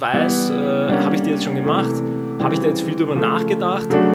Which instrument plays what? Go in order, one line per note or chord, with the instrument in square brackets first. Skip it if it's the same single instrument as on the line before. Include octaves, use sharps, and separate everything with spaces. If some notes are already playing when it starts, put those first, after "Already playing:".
[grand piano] E3 G3 B3 E4
D3 G3 A#3 C#4
C3 E3 A3
C#3 E3 G3 C4
C#3 F3 A3
C#3 F#3 A3 D4 F#4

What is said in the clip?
weiß, äh, habe ich die jetzt schon gemacht, habe ich da jetzt viel drüber nachgedacht